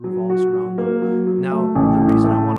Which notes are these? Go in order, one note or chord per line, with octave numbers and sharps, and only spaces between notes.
F#3
F#4
F#3
A#3
F#3
F#3
A3
A1
A2
A3